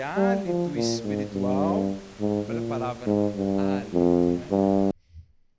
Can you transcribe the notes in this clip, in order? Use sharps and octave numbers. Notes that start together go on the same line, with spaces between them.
G3
F3
A#2
G#2
G2
G#2
A#2
G#2
G2
F2
G2